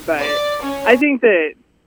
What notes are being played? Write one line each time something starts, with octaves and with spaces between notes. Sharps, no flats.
D5
C#4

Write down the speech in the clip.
Mm-hmm. But I think that